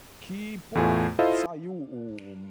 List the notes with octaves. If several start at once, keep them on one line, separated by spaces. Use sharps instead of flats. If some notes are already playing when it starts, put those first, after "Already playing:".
E2 A2 A3 F4 G#5
E4 F4 A4 C5 D#5 F5